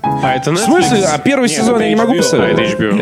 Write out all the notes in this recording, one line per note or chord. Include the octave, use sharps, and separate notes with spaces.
E2 C#3 E3 G#3 G#5
G5
G5
E2 C#3 E3 G#3 F#5
C2 A#2 F#3 A3 F#5
F5
C5
B4
C2 A#2 F#3 A3 B4
C5